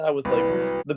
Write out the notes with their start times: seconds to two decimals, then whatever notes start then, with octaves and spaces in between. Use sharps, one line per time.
0.25 C2 B4
0.49 F#3